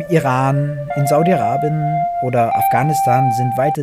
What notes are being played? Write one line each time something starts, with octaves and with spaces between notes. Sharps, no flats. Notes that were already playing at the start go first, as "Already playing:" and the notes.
Already playing: D5
F5
G5